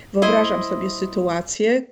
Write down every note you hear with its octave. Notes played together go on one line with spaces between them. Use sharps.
E4 C5 D#5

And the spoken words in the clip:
wyobrażam sobie sytuacje,